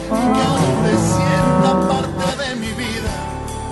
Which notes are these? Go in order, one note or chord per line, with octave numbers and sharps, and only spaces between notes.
A3 C4
B3
A3
C4
F#2 D#3
D#3
F#3
C3
D#3 A3
E3
A2 F#3
E3
D#2 F#3
D#2
B3
G3
E3
G1
F#3